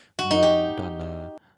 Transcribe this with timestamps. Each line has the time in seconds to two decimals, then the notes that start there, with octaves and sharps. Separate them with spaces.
0.19 F#4
0.31 D#4
0.43 G4